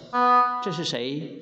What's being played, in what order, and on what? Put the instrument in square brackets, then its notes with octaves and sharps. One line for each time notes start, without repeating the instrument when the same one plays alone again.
[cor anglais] B3